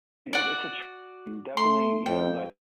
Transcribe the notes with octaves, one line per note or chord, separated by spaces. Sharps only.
F#4 D5
A3 C6
F2 G5